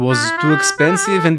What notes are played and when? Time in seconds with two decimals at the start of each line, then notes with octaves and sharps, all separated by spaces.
0.11 D4
0.24 E4
0.37 F4
0.49 G4
0.79 B4
0.88 A4
0.97 G4
1.06 A4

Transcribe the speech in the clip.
was too expensive and